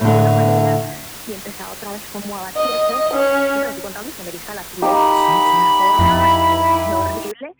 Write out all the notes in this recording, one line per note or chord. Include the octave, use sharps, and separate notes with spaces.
A2 D3
D#5
C#4
A#3 D#4 G4 B5
F2 E4